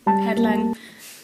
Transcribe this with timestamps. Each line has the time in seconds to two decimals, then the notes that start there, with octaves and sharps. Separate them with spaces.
0.06 G3 A5
0.37 A#3